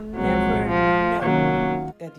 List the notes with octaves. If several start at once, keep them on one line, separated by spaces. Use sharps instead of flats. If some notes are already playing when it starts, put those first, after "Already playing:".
C2 A#2 F3 F#3 G#3 C4
F3
C3 D#3 F#3 A#3 C#4